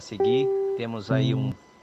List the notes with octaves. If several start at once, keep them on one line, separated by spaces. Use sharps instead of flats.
G4
C3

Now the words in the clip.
seguir, temos aí um